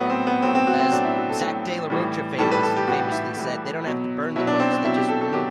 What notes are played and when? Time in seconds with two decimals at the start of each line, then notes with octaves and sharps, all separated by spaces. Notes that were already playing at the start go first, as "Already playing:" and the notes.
Already playing: A2 F#3 B3
0.10 C4
0.27 B3
0.42 A2 F#3 C4
0.55 C4
0.67 F#4
0.80 C4
0.91 A2 F#3 D4
1.05 E4
1.17 F#4
1.29 A4
1.41 A2 F#3
1.90 A2 E3 G3
2.39 A2 E3 G3 A4
2.51 B4
2.63 A4
2.77 G4
2.88 A2 E3 G3 F#4
3.12 E4
3.37 A2 E3 G3
3.86 B2 F#3
4.36 B2 F#3 E4
4.47 D4
4.60 C4
4.73 C4
4.84 B2 F#3 E4
4.96 G4
5.09 A4
5.21 A4
5.33 B2 F#3 G4